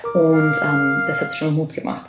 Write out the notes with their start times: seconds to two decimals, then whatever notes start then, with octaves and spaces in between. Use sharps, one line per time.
0.04 A#4 D6
0.34 F5